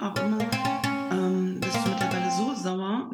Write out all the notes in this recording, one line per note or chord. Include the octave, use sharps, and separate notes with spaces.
C#4
A#3
C4
C#4
C#4
C4
A#3
C4
C#4
C4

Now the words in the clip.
auch immer, ähm, bist du mittlerweile so sauer,